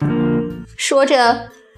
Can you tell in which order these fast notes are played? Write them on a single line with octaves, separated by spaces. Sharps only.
D3 G3 F3 A#3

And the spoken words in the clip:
说着，